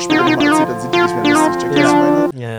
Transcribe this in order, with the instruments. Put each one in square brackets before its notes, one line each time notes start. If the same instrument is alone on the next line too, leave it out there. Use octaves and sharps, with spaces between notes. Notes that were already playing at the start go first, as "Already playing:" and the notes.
Already playing: [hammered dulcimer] F3
[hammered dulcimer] D3 [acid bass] D#4
[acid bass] F4
D#4
D4
[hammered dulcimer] F3 [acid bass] D#4
[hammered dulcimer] F3 [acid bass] F4
[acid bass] D4
[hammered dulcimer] C4 [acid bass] D#4
[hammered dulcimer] F3 [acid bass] D4